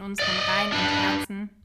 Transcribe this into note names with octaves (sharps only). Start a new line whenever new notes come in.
D5 D#5
D4 B4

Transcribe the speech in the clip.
unseren Reihen und Herzen,